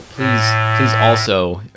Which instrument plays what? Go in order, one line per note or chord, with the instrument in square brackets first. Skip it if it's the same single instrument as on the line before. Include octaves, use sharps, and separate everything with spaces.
[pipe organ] A2